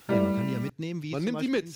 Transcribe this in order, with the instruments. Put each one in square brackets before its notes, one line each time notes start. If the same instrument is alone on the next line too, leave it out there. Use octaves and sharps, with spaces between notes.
[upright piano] G3 [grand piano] A3 E4 B4 D5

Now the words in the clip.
Nee, man kann die ja mitnehmen, wie Man zum nimmt die Beispiel mit.